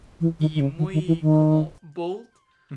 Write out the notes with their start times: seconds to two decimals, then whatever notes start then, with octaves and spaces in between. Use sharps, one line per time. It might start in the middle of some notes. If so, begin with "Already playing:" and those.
0.20 E3
0.40 D#3
0.55 D#3
0.60 C#3
0.78 D#3
0.93 D#3
1.07 E3
1.22 D#3